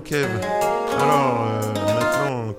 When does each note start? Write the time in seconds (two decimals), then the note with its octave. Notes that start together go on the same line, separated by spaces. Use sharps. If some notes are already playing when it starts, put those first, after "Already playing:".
0.23 F#3
0.42 G#3
0.61 A#3
0.92 C#4
0.99 B3
1.75 D#4
1.88 D#4
2.01 F4
2.13 F4